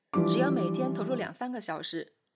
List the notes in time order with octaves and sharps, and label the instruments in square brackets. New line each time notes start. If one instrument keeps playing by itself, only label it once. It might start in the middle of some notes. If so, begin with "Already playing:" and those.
[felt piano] E3 F3 G3 D4 D6